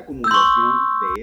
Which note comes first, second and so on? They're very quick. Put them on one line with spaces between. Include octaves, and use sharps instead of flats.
E6 G6 C6 C#6